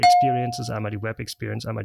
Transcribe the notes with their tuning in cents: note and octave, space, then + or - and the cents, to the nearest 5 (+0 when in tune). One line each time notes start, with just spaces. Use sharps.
F5 +35